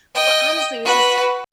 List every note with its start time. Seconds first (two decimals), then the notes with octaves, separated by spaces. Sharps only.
0.15 D#5 G5
0.85 F#4 B4